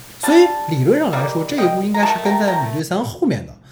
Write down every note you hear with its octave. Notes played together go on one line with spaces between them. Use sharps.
G3 D4 A5
G3 A#3 D#4
D#5 G5
A#5
D#3 A3 A5
G5 A#5
G5 A#5